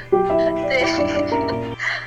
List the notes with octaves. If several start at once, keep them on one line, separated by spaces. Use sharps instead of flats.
F#3 G4 G5
E4 E5
E4 E5
E4 D5
E4 E5
G2 D5
G2 D5
C#4 A#4 A#5
A#2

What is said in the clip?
对。